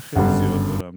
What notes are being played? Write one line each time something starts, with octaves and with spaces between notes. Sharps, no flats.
G1 F#2 C#3 G3 D4 F#5